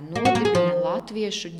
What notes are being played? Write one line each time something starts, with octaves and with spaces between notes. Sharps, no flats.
A#3
F#4
A#3
G#4
F3